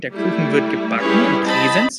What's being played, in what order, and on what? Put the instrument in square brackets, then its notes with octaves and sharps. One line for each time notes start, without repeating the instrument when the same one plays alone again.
[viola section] G3 A3 E4
G3 C#4 E4 G#4 B4 C#5
C4 D#5 A5 B5